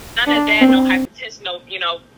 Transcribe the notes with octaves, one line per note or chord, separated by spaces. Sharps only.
D4
C4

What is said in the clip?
none of that, no hypertension, no, you know,